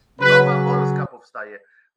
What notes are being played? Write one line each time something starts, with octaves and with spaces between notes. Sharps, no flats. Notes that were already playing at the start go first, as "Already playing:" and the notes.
C#3 F#3 C#4 B4